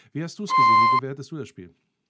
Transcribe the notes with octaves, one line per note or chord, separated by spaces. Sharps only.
C6